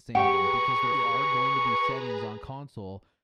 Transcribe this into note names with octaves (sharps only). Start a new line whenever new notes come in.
G4 G#4 B4 F#5 A#5 C#6